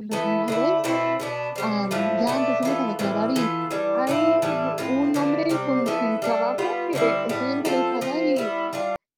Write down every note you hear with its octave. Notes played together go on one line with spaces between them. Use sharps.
E3 B3 E4 A4
D3 A3 E4
B2 A3 C4 E4
B2 B3 D4
B2 G3 C4
A2 F3 A3
B2 A3 D4
E3 B3 F4 A4
A2 E3 G3 C4
E3 B3 F4 A4
E3 G3 D4
A2 F3 C4 E4
A2 E3 G3 D4
A2 F3 C4
D3 F3 B3 D4
C3 G3 C4
F3 B3 E4 A4
G3 D4 A4
G3 B3 F4
D3 G3 C4 E4
A2 G3 B3
F3 C4 F4 A4
F3 C4 F4
G3 B3 E4
G3 D4 F4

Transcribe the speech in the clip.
las mujeres am, ya empecemos a declarar y hay un hombre con quien trabajo que estoy interesada y